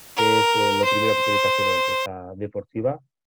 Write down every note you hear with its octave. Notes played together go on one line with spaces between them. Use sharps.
A#4
C5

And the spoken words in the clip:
Es eh, lo primero que tiene que hacer una empresa deportiva,